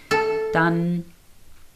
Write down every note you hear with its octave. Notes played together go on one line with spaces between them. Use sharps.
A4